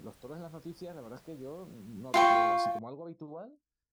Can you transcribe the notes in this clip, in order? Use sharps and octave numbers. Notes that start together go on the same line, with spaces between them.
F4 G5 C#6